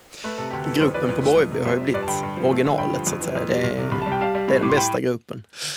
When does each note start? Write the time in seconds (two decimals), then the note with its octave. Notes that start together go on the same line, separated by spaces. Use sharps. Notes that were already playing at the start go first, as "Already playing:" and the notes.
0.24 A3 B4
0.38 C3 A4
0.51 D2 G4
0.64 E3 A4
0.80 F2 A4 C5
0.94 E3 B4 D5
1.09 F2
1.23 A3
1.37 F2
1.51 C3
1.65 F2 C5 E5
1.80 G3
1.94 G2 B4 D5
2.02 A5
2.08 D3 G5 B5
2.23 G2
2.37 F3
2.51 A3
2.65 D3
2.78 G2 G5 B5
2.93 F3
3.07 F2
3.21 E3
3.35 F2
3.49 G3
3.64 C2
3.78 C3
3.92 C2 B5
4.02 G3 A5
4.12 G5
4.21 G3 F5 A5
4.35 G3
4.48 A2
4.62 A2 D6
4.70 C6
4.77 G5 B5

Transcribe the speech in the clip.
Gruppen på Borgby har ju blivit originalet så att säga. Det är, det är den bästa gruppen.